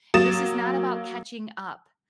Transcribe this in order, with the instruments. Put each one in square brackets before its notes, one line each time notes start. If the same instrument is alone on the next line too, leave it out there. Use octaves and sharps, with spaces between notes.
[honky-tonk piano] F#3 A#3 D#6 A6 E7